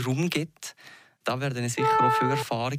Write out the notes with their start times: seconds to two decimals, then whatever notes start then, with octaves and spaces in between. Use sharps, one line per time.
1.79 A4